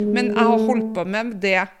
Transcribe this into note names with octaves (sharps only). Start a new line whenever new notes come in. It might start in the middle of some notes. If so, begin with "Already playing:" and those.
Already playing: G#3
A3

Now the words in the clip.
Men jeg har holdt på med det